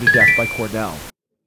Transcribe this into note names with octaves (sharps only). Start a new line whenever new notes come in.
G#6
A6
B6
D7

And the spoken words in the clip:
to death by Cordell.